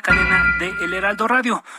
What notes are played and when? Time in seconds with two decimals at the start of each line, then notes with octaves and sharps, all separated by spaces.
0.10 A#1 F6 B6 D7 D#7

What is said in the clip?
cadena de El Heraldo Radio.